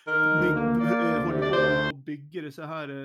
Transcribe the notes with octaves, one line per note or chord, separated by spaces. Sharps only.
D#3 A#4
D2
A#3
A#3 D5
D2
C3
D5
D2 C5